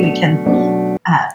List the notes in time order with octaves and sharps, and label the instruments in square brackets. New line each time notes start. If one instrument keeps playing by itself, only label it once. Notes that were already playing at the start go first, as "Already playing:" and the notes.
Already playing: [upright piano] B2 F#3 D4 F#4 [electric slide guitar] A3
[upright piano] B2 F#3 D4 F#4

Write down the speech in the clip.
We can uh,